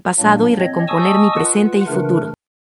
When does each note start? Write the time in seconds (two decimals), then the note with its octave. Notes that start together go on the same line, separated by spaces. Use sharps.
0.19 A#2 F#3 A#3 D4
0.59 C4 C#5 D#5
0.88 D#5 G#5 A5 C#6 D#6 E6
1.37 F4 B4 F#5
1.88 C#3 E3 A3 D4 A#4 B4